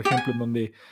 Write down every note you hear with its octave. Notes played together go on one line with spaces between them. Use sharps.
G4
F#5
G#5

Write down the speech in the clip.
ejemplo, en donde